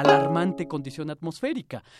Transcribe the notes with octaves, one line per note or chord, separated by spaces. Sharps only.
C#4 E4 G#4